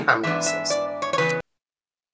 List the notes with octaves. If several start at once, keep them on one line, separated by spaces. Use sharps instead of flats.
G#2 E3 B3 D4 E5
E5
D5
C#5
C#5
C#3 E3 B3 B4